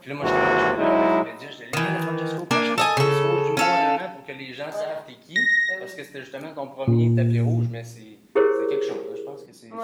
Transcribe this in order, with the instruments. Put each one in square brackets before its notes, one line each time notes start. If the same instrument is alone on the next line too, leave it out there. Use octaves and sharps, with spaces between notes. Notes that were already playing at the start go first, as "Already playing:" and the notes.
[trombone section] G#1 D#2 C3 E3 F#4
F#3 G#3 D#4 E4
[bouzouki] D#3 E3
A#3 D4 G#5
A4 D#5 G#5
C#3 A4
C#4 A4 F5
[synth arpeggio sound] A#6
[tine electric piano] A#2
[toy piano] E4 G4 G#4 A#4 C5 C#5